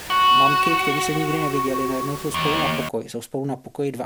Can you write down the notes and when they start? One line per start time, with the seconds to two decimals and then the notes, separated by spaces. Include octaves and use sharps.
0.10 F#4
2.34 D#2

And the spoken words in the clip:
mamky, které se nikdy neviděly, najednou jsou spolu na pokoji, jsou spolu na pokoji dva